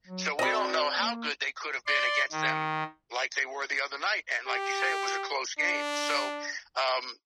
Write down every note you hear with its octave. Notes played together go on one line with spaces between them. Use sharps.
F#3
C4 D4 F#4 D#5 B5
A#3
D5 C6
D#3
G4
D4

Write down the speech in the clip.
So we don't know how good they could have been against them like they were the other night. And like you say, it was a close game. So, um,